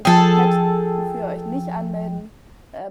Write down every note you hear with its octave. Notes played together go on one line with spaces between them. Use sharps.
F3 G#4 A4 G5